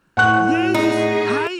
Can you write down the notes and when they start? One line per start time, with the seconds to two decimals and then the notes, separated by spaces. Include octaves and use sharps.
0.17 A2 F#5 C#6 F#6
0.74 D#4 G#4